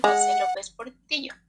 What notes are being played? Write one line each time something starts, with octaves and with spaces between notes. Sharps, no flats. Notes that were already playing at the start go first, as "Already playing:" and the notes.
G#3 F#5